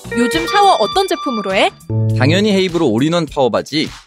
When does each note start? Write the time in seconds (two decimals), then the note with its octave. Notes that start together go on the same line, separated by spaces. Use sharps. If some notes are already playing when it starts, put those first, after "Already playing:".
0.12 A#4
0.48 D6
1.90 A2